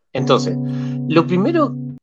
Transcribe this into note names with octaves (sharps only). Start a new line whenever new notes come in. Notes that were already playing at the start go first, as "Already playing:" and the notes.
C#3 B3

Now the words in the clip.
Entonces, lo primero